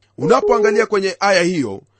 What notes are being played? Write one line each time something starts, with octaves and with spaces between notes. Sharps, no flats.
A#4
D#5
G#4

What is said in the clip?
Unapoangalia kwenye aya hiyo